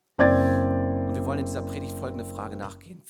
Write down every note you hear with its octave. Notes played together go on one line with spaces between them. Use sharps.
F#1 C4 D5 G#6 A6